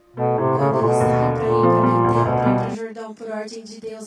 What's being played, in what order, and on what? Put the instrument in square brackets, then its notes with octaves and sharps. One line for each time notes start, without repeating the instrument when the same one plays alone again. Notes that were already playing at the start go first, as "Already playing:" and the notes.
[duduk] B2 [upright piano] A3
[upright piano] A2 [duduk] C3
[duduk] C#3 [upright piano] A3
[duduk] C3
[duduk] A#2 [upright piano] A3
[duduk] B2
[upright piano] D#2
D3
[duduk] A#2 [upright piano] A3
[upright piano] F3
G3
D2
[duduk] A#2
[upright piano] D2 [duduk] B2
[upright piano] G3